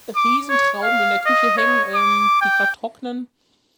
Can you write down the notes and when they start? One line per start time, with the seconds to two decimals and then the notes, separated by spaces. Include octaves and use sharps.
0.15 D6
0.50 C#5
0.83 F5
1.26 D#5
1.57 C#5
1.95 D6
2.41 G5